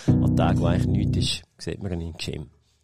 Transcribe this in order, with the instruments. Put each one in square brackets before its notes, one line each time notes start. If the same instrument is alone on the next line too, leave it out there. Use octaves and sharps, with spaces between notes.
[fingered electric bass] C2 F#2 B2 D#3